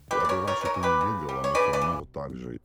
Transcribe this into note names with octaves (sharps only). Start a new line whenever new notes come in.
G4 B4
C#3 D5
A#4 C#5
G3 A#4 C#5
B4
A#4 C#5
E3
G4 B4
C#3
G3
C#5
C#3 B4 D5
B4 D5
E3